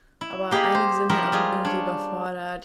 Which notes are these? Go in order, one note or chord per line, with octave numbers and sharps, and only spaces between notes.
E4
A#3 G4 G#4 D#5 F5 B5
C5
F3 E4 F#4 G4 A#4
G3 G#3 F4 G#4
D4 C#5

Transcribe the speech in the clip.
Aber einige sind halt auch irgendwie überfordert.